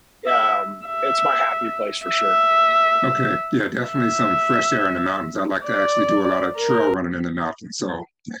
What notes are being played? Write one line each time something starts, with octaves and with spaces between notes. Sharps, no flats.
E5
E5
E5
E5
D5
A#4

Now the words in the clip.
Um, it's my happy place for sure. Okay, yeah, definitely some fresh air in the mountains. I like to actually do a lot of trail running in the mountains, so